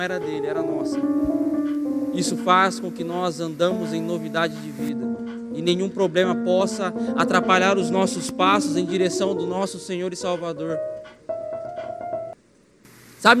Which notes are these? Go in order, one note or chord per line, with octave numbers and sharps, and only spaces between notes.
G#4
A4
G#4
G4
E4
D#4
D4
C#4
D4
D#4
E4
D#4
D4
C4
C#4
C4
B3
A#3
B3
A3
A#3
A#3
A#3
B3
A#3
A3
A#3
C4
B3
A#3
A3
A#3
A3
A#3
B3
C4
D4
C#4
D4
D4
E4
F4
E4
F#4
A4
A#4
B4
C#5
D#5
E5
D#5
E5
F5
E5
F5
E5
F5
E5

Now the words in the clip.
era dele, era nossa. Isso faz com que nós andamos em novidade de vida e nenhum problema possa atrapalhar os nossos passos em direção do nosso Senhor e Salvador. Sabe,